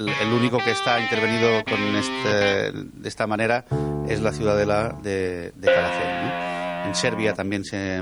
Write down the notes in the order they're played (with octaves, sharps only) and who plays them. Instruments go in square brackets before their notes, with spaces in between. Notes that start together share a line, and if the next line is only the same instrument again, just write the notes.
[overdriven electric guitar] C#3
G4
C4
A3
C3
C4
[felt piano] D2
[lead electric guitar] F2 [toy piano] C5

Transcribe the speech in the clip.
el, único que está intervenido con este, de esta manera es la ciudadela de, de Calafell. ¿no? En Serbia también se